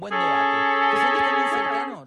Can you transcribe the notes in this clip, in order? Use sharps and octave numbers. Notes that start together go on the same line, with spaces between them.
C#4 G#4 A4